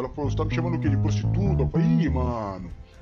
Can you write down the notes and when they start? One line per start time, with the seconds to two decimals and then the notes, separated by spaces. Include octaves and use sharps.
0.24 G#1
0.52 B2
0.87 G#2
1.23 A1
1.46 D2
1.75 E3
2.07 D#2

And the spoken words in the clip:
Ela falou, você tá me chamando o quê? De prostituta? Eu falei, ih, mano.